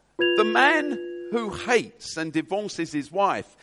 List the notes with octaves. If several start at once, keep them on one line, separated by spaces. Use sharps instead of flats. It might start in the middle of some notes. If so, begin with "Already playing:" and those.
F4 B4 G#6 F7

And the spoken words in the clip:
the man who hates and divorces his wife,